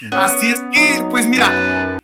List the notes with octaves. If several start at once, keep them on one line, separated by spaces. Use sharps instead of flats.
B3 C#4 C#5
F#3 D#4
F#2 B4 A5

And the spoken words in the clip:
Así es que, pues mira,